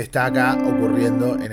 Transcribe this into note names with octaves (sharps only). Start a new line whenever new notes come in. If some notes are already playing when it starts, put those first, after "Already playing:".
C4 D4